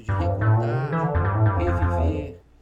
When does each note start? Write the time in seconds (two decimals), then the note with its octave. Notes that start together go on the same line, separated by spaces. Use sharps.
0.09 G2
0.19 F2
0.30 G2
0.41 A2
0.56 A#2
0.72 C3
0.83 D3
0.93 E3
1.03 D3
1.15 F2
1.25 G2
1.35 A2
1.46 G2
1.57 F2
1.67 F2
1.82 F2
1.98 E2
2.09 F2